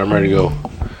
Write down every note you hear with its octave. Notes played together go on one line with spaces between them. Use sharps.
E3
D3